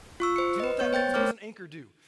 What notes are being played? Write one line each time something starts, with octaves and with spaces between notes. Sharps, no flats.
F4 C#6 E6
C5 C#7
B4 D#5
B3 C#5 G6
C5 G5 G6 A6
A3 A#4 C5 C#5 D6 F6